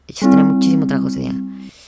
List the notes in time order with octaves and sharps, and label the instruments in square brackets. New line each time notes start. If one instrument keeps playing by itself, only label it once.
[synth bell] G3 C4 E4